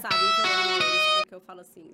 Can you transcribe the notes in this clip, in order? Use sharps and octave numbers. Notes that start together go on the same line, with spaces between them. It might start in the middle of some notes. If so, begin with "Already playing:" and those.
E5
F#4
D#5